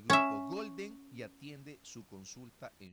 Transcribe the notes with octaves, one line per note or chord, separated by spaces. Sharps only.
C#4 E5